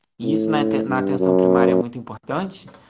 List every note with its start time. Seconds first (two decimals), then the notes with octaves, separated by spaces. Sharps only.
0.24 A2
0.88 G2
1.20 F#2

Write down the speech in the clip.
e isso na, na atenção primária é muito importante,